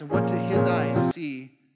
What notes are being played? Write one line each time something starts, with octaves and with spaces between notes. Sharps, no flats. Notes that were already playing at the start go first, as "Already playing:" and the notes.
A#2 F3 A#3 C#4 G#4
A#2 F3 A#3 C#4 G#4
C3 F3 C4 F4